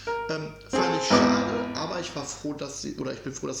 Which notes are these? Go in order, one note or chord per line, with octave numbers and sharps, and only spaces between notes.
A#4
C4 G#4 A4
G#1 E2 B4 D6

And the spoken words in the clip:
Ähm, fand ich schade, aber ich war froh, dass sie, oder ich bin froh, dass